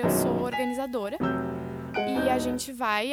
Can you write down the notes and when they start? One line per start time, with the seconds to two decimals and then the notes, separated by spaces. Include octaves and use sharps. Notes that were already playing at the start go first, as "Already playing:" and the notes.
0.03 A#1 F#2 B2 D#3 F#3 G#3
0.52 G#5 B6 F7
1.20 F1 C3 F#3 E6 G6
1.94 G#3 F#5 F#6 D7
2.15 E1 E2 D#4 G6